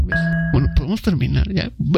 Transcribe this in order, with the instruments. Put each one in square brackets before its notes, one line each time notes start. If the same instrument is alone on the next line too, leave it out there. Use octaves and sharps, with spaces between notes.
[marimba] E3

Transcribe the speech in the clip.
Bueno, podemos terminar ya.